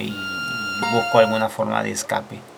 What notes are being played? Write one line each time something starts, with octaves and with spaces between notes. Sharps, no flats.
F6
F5 A#5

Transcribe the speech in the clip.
Y, busco alguna forma de escape